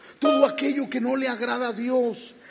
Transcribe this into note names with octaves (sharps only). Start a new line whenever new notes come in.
D#5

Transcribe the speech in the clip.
todo aquello que no le agrada a Dios.